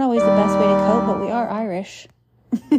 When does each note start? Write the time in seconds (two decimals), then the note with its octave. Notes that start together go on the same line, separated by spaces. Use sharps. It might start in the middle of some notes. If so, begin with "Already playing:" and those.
0.16 D#2 G3 D5